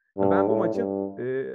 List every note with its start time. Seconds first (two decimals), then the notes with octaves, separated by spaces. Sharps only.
0.17 G2
0.47 A2
0.74 G2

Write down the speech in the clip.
Ya ben bu maçın e,